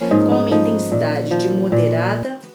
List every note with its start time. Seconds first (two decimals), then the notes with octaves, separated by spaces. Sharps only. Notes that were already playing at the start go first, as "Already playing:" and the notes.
Already playing: F3 A#3 C#4
0.11 G#2 D#4
0.31 D#4
0.51 F3 D#4
0.92 A#2
1.31 F3
1.72 A#2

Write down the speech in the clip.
com uma intensidade de moderada